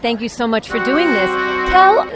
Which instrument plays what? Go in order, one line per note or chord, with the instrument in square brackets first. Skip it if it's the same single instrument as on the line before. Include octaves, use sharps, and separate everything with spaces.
[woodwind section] G3 C4 F#4